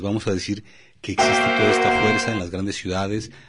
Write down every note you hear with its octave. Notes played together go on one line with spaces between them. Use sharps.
A#3 F#4 C5 E5 G5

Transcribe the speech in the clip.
Vamos a decir que existe toda esta fuerza en las grandes ciudades,